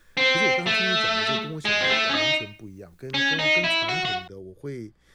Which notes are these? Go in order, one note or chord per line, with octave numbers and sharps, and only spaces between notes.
C4
A3
G#3
C4
A3
C#4
D#4
C#4
D#4
E4
F#4
F#4